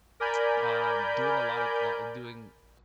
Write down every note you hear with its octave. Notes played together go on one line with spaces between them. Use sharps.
A#4 D5 G#5 B5 G6